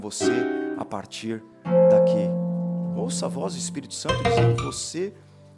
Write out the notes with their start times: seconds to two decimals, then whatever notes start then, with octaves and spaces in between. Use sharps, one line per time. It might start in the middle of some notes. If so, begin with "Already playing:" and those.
0.20 C#4 D#4 F#4 G4 E5
1.65 F3 A3 A#3 C#4
4.09 C5
4.25 A#3
4.38 A#2
4.58 D6